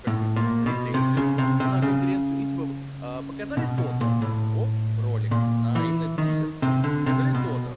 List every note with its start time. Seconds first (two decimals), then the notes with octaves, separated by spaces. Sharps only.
0.07 A2
0.36 A#2
0.66 B2
0.94 C3
1.17 C#3
1.38 C3
1.60 C3
1.82 C#3
3.57 B2
3.78 B2
4.01 A#2
4.22 A2
5.31 A#2
5.75 E3
6.18 D#3
6.62 C3
6.84 D3
7.06 C3
7.35 B2